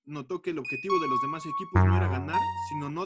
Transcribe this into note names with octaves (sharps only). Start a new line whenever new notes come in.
D#7
C#6
F#2
A#5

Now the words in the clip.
notó que el objetivo de los demás equipos no era ganar, sino no